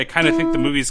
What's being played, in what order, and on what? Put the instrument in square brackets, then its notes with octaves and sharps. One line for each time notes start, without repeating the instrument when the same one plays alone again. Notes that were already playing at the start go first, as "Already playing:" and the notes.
[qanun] E4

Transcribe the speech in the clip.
I kind of think the movies